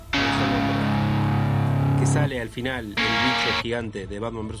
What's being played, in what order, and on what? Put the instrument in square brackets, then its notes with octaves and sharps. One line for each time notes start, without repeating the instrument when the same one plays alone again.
[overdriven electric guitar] G#2 C#3
[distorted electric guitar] A#3 C#4